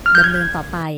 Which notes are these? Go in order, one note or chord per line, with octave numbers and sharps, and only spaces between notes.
F6
G6
G#6